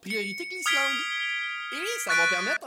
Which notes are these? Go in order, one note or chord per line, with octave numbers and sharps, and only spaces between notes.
C#7
D#6 F6 G#6 B6 D7 G7
C#6 F#6 A6 B6 D7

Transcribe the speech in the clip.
priorités que l'Islande. Et ça va permettre